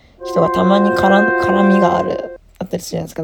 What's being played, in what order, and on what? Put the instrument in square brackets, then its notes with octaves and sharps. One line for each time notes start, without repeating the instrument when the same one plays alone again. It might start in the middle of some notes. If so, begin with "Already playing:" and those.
[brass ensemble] F4 F#4 C5